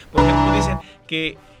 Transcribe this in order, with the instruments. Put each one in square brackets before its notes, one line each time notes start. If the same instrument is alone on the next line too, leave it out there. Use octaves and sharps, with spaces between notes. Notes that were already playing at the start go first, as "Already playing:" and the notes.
[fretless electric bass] C2 [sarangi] E3 [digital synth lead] D4 [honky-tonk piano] B4 A#5